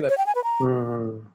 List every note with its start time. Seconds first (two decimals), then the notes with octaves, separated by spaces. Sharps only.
0.09 C#5
0.18 G5
0.26 G#5
0.35 B4
0.44 A#5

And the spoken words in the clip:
தான் இருக்கு. ம்,